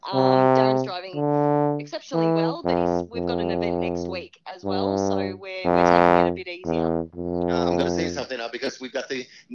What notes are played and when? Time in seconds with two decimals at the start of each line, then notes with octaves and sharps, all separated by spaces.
0.14 C3
1.15 D3
2.14 E3
2.64 F2
3.15 F2
4.64 G2
5.65 F2
6.65 E2
7.15 F2